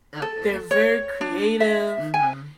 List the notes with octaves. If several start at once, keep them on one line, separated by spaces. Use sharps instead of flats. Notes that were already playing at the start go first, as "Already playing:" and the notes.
A4
C#5
D4
E5
G#5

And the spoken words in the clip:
Okay. They're very creative. Mhm.